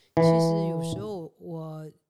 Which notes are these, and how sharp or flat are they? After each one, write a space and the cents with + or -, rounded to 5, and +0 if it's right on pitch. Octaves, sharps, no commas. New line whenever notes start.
E3 +0